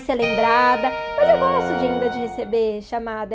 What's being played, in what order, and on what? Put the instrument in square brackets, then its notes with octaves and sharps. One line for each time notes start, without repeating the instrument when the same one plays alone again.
[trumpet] A#4 [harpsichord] D#5 G5
[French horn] F2 [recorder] F#5